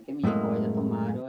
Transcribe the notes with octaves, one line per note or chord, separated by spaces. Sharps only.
F#2 A2 D#3 G#3 A#3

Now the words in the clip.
que mi hijo vaya a tomar o